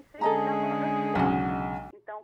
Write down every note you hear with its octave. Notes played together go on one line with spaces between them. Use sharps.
D3 G#3 C#4 G#4 A4 D#5 A#5
B1 C#3 D#5 F#5